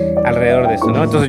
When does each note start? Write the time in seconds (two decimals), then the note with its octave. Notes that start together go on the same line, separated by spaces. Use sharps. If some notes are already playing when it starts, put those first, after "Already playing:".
Already playing: E2 E3 G3 C#5 D5
0.17 D5
0.50 E5
0.65 G5
0.81 A2 F3 A#3 E4 C#6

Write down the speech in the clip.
alrededor de eso, ¿no? Entonces